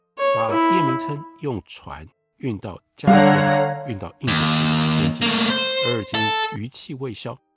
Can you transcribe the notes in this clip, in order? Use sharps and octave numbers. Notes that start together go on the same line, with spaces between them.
C#5
E4
D3 G3 C#5 F5 F#5 A#5
D#2
A3 A#3
C5
A4